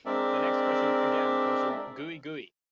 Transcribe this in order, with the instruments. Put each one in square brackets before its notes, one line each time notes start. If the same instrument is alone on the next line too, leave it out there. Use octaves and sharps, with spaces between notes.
[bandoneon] G#3 C4 D4 A#4 D5 E5